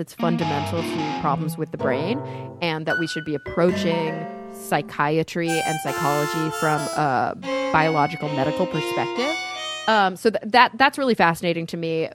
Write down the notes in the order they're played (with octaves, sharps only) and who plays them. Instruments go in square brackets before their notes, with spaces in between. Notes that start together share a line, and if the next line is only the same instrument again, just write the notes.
[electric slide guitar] A#3
G2 A#4 D#5 E5 G#5
A3 A#3 D#4 F4
F3 C4 G#5
E3
[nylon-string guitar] A2 C3 A#4 B4 E5
[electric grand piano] F#6
[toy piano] F#4 D5
[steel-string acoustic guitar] G3 A3 C5 [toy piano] F#4 D#5
[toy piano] A#5
C#5 F5
[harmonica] G5
F4 A4
A4 F5
E4
[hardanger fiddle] C#4 C5
F#5
C4 D#4
F4 A#4
F#5 D6
D#5